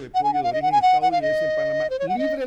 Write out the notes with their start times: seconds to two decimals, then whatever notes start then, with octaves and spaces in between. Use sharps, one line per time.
0.14 F#5
0.23 G#5
0.34 F#5
0.43 F5
0.53 D#5
0.62 F#5
0.72 G#5
0.82 F#5
1.02 F#5
1.11 F5
1.22 D#5
1.90 C5
1.99 C#5
2.09 F#5
2.18 D#5